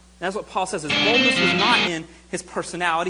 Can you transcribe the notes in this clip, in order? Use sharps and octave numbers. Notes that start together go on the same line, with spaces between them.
G#2 D4
C4
G2 F3
D#4 F#4
G#3 A#3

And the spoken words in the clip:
That's what Paul says. His boldness was not in his personality.